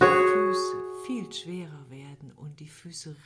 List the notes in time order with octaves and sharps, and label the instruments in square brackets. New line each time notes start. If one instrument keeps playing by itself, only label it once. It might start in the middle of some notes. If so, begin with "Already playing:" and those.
[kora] F#4 G#4 C#5